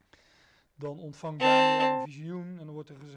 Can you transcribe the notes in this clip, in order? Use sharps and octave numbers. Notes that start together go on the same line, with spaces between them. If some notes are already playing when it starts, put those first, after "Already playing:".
C4 A5